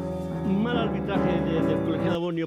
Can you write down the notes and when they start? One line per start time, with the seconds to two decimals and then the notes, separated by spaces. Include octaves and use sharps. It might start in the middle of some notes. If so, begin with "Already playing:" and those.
Already playing: E2 C#3 F#3
0.31 E2 C#3 F#3
0.73 D2 C#3 E3 G3
1.14 D2 C#3 E3 G3
1.56 A2 E3 G3 C#4
1.97 A2 E3 G3 C#4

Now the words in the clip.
Mal arbitraje de- del colegiado Borneo.